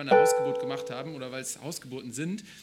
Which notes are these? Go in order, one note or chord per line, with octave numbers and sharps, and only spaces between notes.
A4 B4 G5